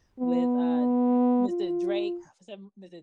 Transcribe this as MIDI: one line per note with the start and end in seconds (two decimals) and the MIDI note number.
0.20 1.45 59
1.49 2.17 65